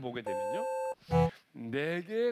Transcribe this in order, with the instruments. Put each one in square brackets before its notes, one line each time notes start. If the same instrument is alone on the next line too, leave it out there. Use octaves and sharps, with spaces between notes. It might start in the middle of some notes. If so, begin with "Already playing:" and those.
[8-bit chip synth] C5 A5
[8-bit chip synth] F2 C3 F#5 [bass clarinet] E3